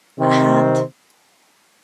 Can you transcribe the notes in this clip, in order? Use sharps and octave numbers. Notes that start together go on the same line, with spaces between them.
C3 D#3 C4